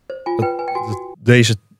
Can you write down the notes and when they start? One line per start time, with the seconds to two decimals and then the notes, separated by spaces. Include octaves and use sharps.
0.10 C5
0.26 F4 G#5
0.42 B4 G5
0.59 B4 G#5
0.68 G5
0.75 F#4 G#5
0.92 F#4